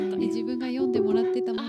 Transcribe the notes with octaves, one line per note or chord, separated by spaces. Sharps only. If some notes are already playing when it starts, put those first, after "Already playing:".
Already playing: F#4
E4
F#4
G4
F#4